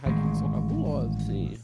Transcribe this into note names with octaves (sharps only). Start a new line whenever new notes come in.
A1 D#3 G#3